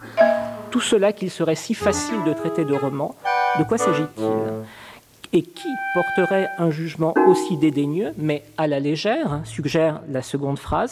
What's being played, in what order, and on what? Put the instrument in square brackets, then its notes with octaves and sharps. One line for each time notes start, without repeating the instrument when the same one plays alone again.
[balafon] A#3 D#5 E5
[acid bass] F2 [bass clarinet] G#4
[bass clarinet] D4
[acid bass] E4
[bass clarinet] G#4
[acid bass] G#4 [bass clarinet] A4
[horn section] B4 D5 F#5 G5
D3 B3 D4
A2
[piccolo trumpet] G5
[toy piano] C#4 D#4 F#4 A#4 G#5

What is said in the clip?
Tout cela qu'il serait si facile de traiter de roman, de quoi s'agit-il? Et qui porterait un jugement aussi dédaigneux, mais à la légère, suggère la seconde phrase,